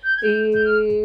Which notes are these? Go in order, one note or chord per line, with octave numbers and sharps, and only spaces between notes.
G6
G#6
G6
G6
F6